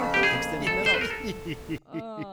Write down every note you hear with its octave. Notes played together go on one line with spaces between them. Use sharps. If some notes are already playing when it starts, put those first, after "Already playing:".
Already playing: F2 C#3 E3
G4
G#4
A4
C5
B4
A#4
A4